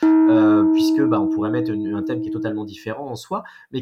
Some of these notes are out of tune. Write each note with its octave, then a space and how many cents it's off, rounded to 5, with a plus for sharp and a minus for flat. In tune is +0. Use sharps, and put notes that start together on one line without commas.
D#4 +40